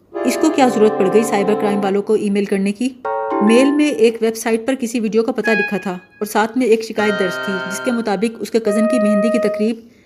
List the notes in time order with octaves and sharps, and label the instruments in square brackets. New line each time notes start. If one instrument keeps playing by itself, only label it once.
[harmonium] E4 F4 G#4 [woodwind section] G4 D5
[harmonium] D3 C4
[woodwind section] G4 C5 D5
A4
[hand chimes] A4 C#5 G5 A#5 C#6 F6
D4 E4 G4 G5 A5 C6
A6
[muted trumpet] G#5
[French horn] C3 [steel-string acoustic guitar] D#5 [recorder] F6 [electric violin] G6
[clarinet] D#5